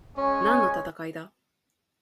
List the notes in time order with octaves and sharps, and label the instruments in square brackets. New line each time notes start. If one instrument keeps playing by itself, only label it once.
[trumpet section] G#3 C#5 G#5 [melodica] C#4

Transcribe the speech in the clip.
何の戦いだ？